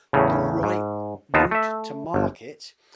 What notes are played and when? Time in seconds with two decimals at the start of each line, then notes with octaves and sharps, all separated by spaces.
0.13 E2 A2 C#3
0.63 G#2
1.34 D#2 B3 D#4 F4 A5
1.51 A3 E5
2.14 G1